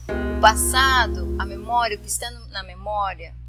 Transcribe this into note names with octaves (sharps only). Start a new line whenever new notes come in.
C#2 G#3 B3 F4 G4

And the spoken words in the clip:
O passado, a memória, o que está na memória,